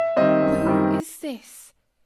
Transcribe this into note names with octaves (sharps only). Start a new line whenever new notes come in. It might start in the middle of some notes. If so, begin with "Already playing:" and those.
Already playing: E5
D#3 G3 C4 D#5
F#2
D#3 G3 C4